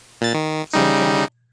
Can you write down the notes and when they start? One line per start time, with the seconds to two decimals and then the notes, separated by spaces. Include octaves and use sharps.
0.21 A#2 A6
0.34 D#3
0.74 C#3 G3 D#4